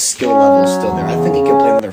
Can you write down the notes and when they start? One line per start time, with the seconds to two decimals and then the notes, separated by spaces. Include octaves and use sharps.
0.23 C#4
0.52 F#3
0.82 E2
1.12 C#3
1.41 C#4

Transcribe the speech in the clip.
skill level's still there. I think he could play another